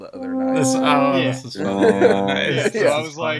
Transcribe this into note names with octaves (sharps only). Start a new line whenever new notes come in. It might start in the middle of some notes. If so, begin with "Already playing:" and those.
C4
G2